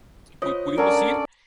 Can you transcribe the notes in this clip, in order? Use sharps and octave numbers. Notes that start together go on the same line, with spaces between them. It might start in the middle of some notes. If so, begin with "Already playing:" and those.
F4 C5 C#5 D#5
C#4 D4 A4 A#4 D5 F#5 A#5